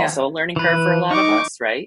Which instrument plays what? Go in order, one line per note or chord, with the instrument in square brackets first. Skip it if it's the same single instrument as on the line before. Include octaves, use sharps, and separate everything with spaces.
[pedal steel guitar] E3 B4
[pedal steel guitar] D#4 [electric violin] C#6 D6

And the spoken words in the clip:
also a learning curve for a lot of us, right?